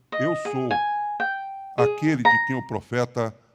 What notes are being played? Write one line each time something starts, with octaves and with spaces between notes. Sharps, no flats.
D#5
G#4
G#5
G5
G#4
A#5